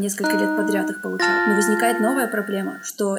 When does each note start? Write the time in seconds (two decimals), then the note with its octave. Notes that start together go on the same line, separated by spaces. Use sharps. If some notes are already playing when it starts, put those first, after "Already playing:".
0.24 D#4 F#6
1.20 F4 A5 F6 A6 A#6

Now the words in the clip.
несколько лет подряд их получал. Но возникает новая проблема, что